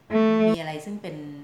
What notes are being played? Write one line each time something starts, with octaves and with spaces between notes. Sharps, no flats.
A3